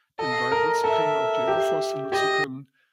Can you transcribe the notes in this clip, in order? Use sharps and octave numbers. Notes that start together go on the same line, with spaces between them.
A4 D#5
A#4
A4 E5
G4
G4 D#5